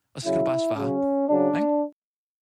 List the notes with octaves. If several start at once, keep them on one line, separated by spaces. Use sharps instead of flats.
C#3 F#3 E4
C#3 F#3 C#4
C#3 F#3 D4